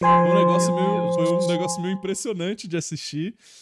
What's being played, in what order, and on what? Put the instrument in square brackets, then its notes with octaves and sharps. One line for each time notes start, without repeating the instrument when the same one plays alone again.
[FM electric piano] F3 C5 G#5 C6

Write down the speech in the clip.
Foi um negócio Meu meio, Deus. foi um negócio meio impressionante de assistir.